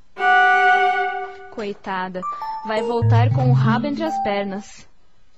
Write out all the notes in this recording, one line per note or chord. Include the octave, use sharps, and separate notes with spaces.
G4 F#5
D6
A5
A#4
A2
C3
A3
G5